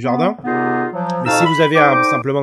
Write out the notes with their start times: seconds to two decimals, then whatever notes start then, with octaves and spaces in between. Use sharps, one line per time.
0.01 B3
0.45 D#2 C3 B3 D#4 F4 G#4
0.93 F3 F#3
1.26 F2 B2 D#4 F5 A5 E6
1.45 B5
1.75 D3 D#4 C5 G5 D6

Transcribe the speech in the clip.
jardin. Mais si vous avez un, simplement